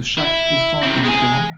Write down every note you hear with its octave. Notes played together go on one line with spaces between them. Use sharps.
E4
C#3 C4
G#3 G#5